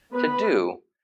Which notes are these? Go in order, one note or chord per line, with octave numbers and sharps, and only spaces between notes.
B3 B4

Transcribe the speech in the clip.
to do.